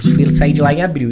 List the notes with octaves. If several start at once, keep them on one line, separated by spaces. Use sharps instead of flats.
D#3 F#3 B3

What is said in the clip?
Fui sair de lá em abril.